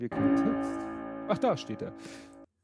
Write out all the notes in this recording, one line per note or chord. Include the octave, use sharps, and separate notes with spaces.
A1 C#4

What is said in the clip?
wir keinen Text. Ach, da steht er.